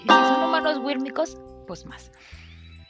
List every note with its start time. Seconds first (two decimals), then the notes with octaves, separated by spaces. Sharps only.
0.09 C4 G4 A#5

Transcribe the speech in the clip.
Y si son humanos wírmicos, pues más.